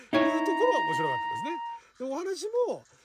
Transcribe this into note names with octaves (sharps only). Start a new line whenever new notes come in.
D#4 E4 C#5 A#5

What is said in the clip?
いうところは面白かったですね。で、お話も、